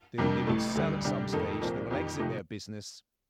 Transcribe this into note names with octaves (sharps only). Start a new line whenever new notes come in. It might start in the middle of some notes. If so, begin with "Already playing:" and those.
F2 C3 G3 A#3 D4
A1 A2 A3
D2 D3 G3
C3 G3 D4 G4
F2 D#3 A#3 D#4 A4
C2 A#2 F3 C4
F2 D#3 A#3 D#4 G4
C3 F3 A3 D#4